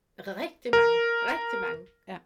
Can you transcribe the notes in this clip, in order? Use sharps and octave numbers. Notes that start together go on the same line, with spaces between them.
A#4